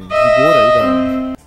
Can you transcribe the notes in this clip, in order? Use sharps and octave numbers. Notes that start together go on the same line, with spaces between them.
D#5 E5
C4